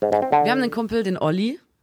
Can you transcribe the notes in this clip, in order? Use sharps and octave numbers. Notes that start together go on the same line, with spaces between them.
G#2
G#2
C4
D3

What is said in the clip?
Wir haben einen Kumpel, den Olli,